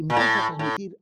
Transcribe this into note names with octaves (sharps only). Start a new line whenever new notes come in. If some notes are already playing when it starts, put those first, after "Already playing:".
A#2
A2
A2